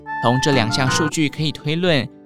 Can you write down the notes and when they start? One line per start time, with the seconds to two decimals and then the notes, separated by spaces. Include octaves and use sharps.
0.07 A5
0.52 G2 A4
0.70 F5
0.87 A#2 F3 B3 A#4 C6 D#6 F#6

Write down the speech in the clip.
从这两项数据可以推论，